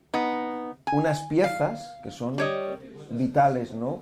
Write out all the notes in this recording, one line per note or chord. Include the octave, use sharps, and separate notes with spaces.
B3 D#4
G#5
F5
G3 C#5 D#5